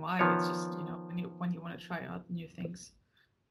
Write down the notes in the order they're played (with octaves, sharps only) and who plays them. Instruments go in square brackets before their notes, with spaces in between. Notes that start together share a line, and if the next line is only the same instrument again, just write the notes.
[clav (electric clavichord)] D#3 F3 B3 C#5